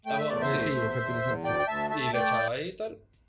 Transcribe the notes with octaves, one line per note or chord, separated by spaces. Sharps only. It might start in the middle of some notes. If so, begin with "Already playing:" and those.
A3 G5
E5
E2 D5
C5 E5
A3
E2
E2
E2
D2 D5 G5
G5
D2 E5 A5
A3 E5 A5
A3 D5 G5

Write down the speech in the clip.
abono, Eh, sí. sí, fertilizante, exacto. Y le echaba ahí y tal.